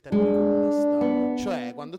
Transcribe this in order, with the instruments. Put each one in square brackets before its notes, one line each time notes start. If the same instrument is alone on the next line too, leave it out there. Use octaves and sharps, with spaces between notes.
[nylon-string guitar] G#3 [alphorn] D4
[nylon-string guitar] B3